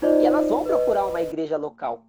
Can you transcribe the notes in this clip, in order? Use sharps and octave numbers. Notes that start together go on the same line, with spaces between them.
D#4 F4 C5 D5 D#5
B4 D#5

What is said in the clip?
E elas vão procurar uma igreja local.